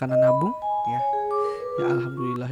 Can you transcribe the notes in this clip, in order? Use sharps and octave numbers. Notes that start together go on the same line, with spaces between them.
D#5
B5
G#5
G#5
C#5
G#4
D6
A#4
B4
F4
C#6